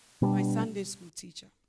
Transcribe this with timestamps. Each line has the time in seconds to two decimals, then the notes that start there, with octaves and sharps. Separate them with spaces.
0.22 B2 G3 A#3 D4